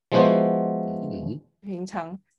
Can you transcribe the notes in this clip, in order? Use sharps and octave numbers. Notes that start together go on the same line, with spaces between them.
F3 G#3 B3 E4 F#4 C5